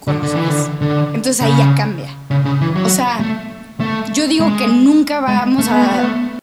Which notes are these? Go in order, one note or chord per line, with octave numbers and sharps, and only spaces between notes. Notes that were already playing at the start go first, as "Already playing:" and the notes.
D3
D3
E3
D3
D3
C#3
C#3
C#3
E3
F#3
A3
A3
G#3
G#3
A3
B3
A3
B3
A3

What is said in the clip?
conocías. Entonces ahí ya cambia. O sea, yo digo que nunca vamos a,